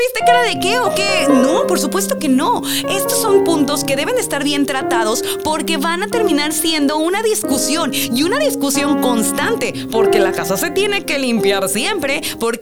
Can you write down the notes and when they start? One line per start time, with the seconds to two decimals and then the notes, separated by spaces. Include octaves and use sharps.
0.20 F3 F5
0.53 C3
0.86 F3 D#5
1.08 C#5
1.19 C4
1.30 C5
1.52 G3
1.84 G3
2.17 C#3
2.51 C#3
2.84 F3 C#5
3.05 A#4
3.16 C#4
3.27 G4
3.49 D#3
3.82 D#3
4.15 A#4
4.47 G4
4.80 D#4 F4
5.13 G4
5.47 G3
5.79 G3
6.12 D#4 F4
6.45 D#4
6.78 G#4
7.10 G#3
7.43 C4 D#4
7.76 C#3
8.09 C#4
8.42 A#4
8.74 G3 C#4
9.07 F4
9.41 C3
9.74 C3
9.94 G4
10.06 F4 G4
10.39 F3
10.72 C4
11.04 C4
11.37 C4 G4
11.70 G#3
12.02 D#4